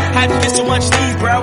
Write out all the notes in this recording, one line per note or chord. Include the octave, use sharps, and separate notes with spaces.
B3